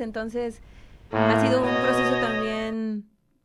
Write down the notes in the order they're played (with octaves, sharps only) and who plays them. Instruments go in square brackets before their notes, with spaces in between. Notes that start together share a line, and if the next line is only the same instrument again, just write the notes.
[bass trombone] A2 [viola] A#3
[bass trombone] B2 [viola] C#5 D#5